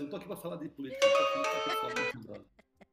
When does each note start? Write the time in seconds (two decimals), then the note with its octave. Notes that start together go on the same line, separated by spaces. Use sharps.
1.02 C#5
1.15 D#5
1.44 A4
1.96 B4